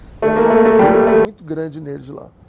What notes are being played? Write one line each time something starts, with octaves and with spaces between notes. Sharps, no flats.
A3
A#3
A3
A3
G3
A3
A3